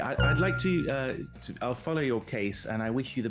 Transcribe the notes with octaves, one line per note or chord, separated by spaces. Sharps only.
B1 F6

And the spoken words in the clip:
I, would like to, uh, to, I'll follow your case, and I wish you the